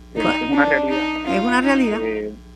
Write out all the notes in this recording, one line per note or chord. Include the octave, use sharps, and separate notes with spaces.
D#4
D4
D#4
F4
D#4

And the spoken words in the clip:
es, pues, una realidad. Es una realidad. Eh,